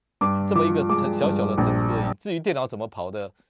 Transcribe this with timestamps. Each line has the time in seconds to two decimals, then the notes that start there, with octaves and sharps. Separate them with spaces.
0.21 G2 D6
0.55 F3 D6
0.89 G#3 D6
1.24 G2
1.58 A#1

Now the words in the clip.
这么一个层小小的层次而已。至于电脑怎么跑的，